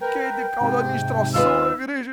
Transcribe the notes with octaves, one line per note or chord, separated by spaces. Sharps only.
A#4 B4 G5
G#2 C3
D#2 G#3 B3 F4 B4 F5 E6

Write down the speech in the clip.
que, de da administração da igreja